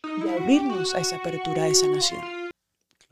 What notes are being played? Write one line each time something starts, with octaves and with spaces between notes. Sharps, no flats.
D#4
E4
F#4
G4
F#4
F4
F4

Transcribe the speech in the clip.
y abrirnos a esa apertura de sanación.